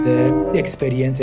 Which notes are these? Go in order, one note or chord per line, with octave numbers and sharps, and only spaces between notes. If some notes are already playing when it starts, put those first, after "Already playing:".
Already playing: D#4
G2
F#3